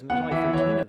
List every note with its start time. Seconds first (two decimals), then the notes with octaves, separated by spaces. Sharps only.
0.10 B3 F#5
0.31 E3 E5
0.53 E3 C#5